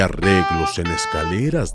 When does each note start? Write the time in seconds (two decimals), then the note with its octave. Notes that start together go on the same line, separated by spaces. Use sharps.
0.23 G4
0.85 A4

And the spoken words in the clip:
arreglos en escaleras